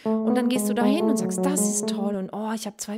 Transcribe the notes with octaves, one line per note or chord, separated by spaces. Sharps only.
A3
B3
G#3
G#3
A3
F#3
F#3
G#3
A3